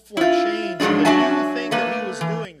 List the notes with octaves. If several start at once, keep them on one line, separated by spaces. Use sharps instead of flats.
E4 F4
G#2 F3 F#3 G#3 D4
F#3 D4 F#4 E5 G#5 A5
A3 A#3 B4
E3